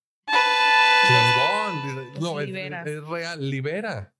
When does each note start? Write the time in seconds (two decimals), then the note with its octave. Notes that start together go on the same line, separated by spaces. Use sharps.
0.29 B4 A5